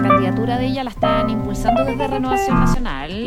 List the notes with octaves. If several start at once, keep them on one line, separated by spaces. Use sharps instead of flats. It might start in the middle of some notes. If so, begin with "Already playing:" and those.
Already playing: A#2 G3 C4
D5
B2 G3 C4 D#5
F5
E5
A#4
A4
G#4
G4
C3 F3 A#3